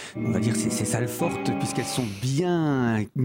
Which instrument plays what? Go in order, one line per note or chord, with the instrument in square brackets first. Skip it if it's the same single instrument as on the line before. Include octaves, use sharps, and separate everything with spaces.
[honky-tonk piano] A#2 D#4 [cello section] G3 A3
[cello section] B2
[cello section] G3 G#3 C#4 [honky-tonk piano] G5 D#7
[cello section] D3